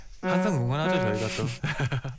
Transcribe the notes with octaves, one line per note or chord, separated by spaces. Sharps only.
F#3
F#3